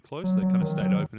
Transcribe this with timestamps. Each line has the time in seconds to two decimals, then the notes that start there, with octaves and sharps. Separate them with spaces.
0.24 F#3
0.42 F#3
0.61 D#3
0.81 F#3